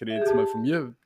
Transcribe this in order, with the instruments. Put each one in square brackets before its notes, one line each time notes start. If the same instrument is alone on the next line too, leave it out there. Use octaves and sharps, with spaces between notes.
[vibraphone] E5
G#4
G4
A5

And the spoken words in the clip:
rede jetzt mal von mir,